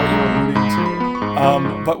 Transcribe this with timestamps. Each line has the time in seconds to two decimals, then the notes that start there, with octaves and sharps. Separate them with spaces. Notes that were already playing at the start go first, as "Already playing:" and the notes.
Already playing: B1 A#5
0.12 G#3
0.35 G#3
0.55 G#2 B5
0.78 F3
0.86 B5
1.00 B3
1.15 C#6
1.22 G#2
1.43 F3 C#6
1.65 G#2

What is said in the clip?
what you're alluding to. Um, but